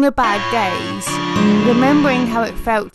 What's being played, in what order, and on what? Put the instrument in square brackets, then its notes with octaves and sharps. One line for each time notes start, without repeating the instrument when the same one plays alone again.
[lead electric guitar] C4 [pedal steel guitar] D#4 F4
[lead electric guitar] A2 [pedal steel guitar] C#5
[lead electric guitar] C#2 C#3 [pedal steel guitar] F3 D4 D5
[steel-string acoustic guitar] E2 G#3 C5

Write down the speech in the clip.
the bad days, remembering how it felt